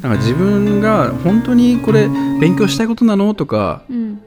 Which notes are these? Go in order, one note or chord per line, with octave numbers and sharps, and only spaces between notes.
C2
D4
A#3
C#4
C#3
A#5
D#6
D#7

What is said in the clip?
なんか自分が本当にこれ勉強したいことなのとかうん。